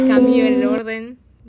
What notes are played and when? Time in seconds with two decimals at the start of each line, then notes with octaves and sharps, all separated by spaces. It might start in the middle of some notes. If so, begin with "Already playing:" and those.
Already playing: C4
0.16 B3